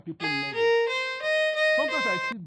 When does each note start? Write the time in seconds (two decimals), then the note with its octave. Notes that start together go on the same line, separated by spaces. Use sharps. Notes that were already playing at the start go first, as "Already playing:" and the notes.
0.20 G#4
0.54 A#4
0.88 C5
1.22 D#5
1.55 D#5
1.90 C5